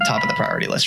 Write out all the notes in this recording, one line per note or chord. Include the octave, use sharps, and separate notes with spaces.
F5
E5
B5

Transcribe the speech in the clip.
top of the priority list